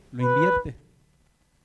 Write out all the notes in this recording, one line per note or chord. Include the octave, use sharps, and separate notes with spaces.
B4